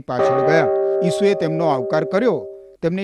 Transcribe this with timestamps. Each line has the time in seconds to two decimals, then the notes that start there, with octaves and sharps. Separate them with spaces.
0.19 G4 C#5 D#5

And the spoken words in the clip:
પાછળ ગયા. ઈસુએ તેમનો આવકાર કર્યો. તેમને